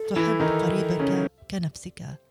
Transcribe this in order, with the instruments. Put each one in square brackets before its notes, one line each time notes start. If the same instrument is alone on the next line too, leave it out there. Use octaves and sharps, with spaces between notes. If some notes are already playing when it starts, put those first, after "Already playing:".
Already playing: [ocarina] A4
[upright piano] E3 E4
D#3 D#4
C#3 C#4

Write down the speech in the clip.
تحب قريبك كنفسك.